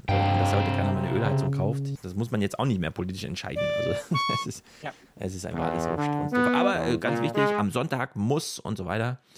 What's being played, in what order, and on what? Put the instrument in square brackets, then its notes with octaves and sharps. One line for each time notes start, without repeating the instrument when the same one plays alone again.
[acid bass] G2 [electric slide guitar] C3 F5 G5
[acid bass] C#3
[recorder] D5
C#6
[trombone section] E2
D3
B3
E2
A#2
G#3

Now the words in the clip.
So, und dass heute keiner meine Ölheizung kauft, das muss man jetzt auch nicht mehr politisch entscheiden. Also es ist, ja. es ist einfach alles so strunzdoof. Aber äh, ganz wichtig, am Sonntag muss und so weiter.